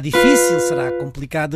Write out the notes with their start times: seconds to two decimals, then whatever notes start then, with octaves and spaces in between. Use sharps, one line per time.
0.14 F4 B4